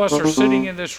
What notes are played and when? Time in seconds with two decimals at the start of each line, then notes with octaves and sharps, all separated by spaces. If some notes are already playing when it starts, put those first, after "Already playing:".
0.11 D3
0.24 D#3
0.37 C3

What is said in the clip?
us are sitting in this